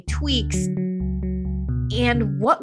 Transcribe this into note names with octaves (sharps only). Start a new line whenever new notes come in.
D2
D3
F#3
F#3
C#2
F#3
C#2
B2
D2
C#3